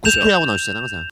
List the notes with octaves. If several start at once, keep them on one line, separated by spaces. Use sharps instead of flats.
G6 E7 F7